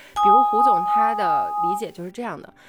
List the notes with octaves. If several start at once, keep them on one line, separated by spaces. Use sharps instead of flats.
G#5 D#6